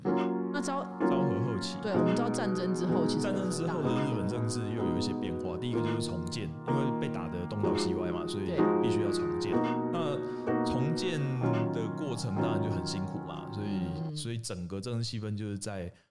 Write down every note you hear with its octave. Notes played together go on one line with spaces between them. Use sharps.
F#3 A#3 C#4 F4
F#3 A#3 C#4 F4
B2 G#3 D#4
B2 G#3 D#4
B2 G#3 B3 D#4
B2 G#3 B3 D#4
D#3 A#3 F4
D#3 A#3 F4
F3 G#3 D#4 F#4
F3 G#3 D#4 F#4
B2 A#3 D#4 F#4
B2 A#3 D#4 F#4
D#3 F#3 C#4 F4
D#3 F#3 C#4 F4